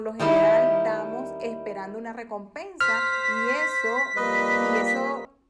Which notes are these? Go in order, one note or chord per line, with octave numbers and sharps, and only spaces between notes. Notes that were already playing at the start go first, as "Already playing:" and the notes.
D#3 G3 D#4 E4
C5 F6 B6
F2 G3 A#3 B4 D#5